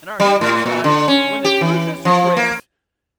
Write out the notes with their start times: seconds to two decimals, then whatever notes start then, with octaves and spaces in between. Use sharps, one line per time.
0.20 G3
0.41 A2
0.66 A#2
0.84 D3
1.08 C#4
1.45 G4
1.61 E3
2.05 F3
2.37 A#3